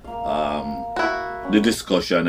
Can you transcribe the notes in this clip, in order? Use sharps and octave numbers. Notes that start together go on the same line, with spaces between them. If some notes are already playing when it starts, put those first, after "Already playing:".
A#3 F5
E4 F#4
C#4 F#5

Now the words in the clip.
um, the discussion